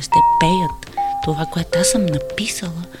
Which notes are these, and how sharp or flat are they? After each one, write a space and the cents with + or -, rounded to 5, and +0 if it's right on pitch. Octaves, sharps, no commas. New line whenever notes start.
A#5 +15
G5 +40
C5 -10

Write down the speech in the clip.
те пеят това, което аз съм написала.